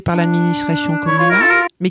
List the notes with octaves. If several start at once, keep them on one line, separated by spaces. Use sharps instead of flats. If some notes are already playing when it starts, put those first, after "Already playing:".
D4
E4 C#5
F4 C#5
E4 A#4
F4 A4
A#4